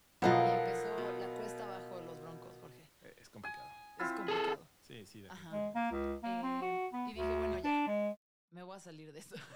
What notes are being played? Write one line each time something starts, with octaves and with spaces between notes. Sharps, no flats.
B1 F3 F#3 F4 A4 A#4 D#5 F#5
B2
G#5 D#6
C4 E4 F4
G#4 A4
G#3
A#3
C#2
A#3
C4
F#4
B3
D2
D4
G#3